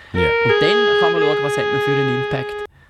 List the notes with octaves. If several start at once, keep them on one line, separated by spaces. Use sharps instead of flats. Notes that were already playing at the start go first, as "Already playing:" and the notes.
A#4
G#4
G#4